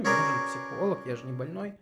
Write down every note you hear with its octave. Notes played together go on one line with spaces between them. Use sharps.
C#4 F#4 G#4 A#4 B4 D5